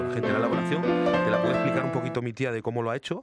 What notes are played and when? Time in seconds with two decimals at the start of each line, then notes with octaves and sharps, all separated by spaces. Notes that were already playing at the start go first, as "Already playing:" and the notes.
Already playing: B2 E5
0.23 A3 C4
0.53 F3
0.83 B3 D4 F4
1.06 D5
1.13 F3 C5
1.33 D5
1.43 A3 E4
1.54 E5
1.74 E3